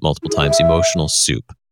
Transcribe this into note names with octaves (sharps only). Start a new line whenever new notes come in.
E4
G#4
E5
G#4
E5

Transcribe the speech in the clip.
multiple times emotional soup.